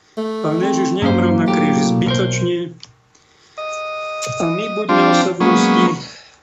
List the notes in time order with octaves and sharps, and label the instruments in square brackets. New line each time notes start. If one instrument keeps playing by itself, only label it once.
[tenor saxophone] A3
[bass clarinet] C4
[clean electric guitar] G2 C#4 C5 [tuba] F#3 [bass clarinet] A#3
[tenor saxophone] A2 [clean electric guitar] G4
[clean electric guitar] B1 A#4 C5
[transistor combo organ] D#5
F3 C4 D4 F4
F#3 G#3 A#3 B3 C#4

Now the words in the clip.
Pán Ježiš neumrel na kríži zbytočne a my buďme osobnosti,